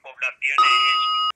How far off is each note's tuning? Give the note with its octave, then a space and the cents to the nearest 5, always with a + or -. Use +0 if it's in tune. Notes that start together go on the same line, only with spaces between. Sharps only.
D#6 +20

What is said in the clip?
población es